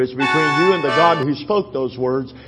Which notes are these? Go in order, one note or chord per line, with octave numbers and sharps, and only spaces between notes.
F#4 F#5 G#5 A5
A3 D5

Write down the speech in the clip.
It's between you and the God who spoke those words,